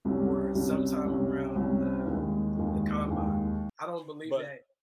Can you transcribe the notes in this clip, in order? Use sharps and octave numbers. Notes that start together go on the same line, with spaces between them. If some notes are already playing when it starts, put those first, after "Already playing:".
C2 C3 G3 C#4
C2 C3 G3 C#4
C2 C3 G3 C#4
C2 C3 G3 C#4
D#2 D#3 G#3
D#2 D#3 G#3
D#2 D#3 G#3